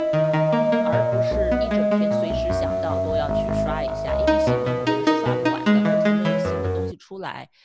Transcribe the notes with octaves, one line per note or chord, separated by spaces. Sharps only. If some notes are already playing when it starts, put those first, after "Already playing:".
Already playing: E4 D#5
D#3
D#3
A#3
A#3
A#2
A#2
B1
B3
E5
G#3 D#5
G#3
D#5
A#2
E5
B1
F#2
F#2
F#2
G#1
G#1
G#1
G#1
G#1
C#2 D#5
D#4
B2 B4
B2
D#4 G#4
D#4 A#4
B2 B4
D#4
G#3
E3 D#5
G#3
E3 C#5
F#2 B4
F#2 A#4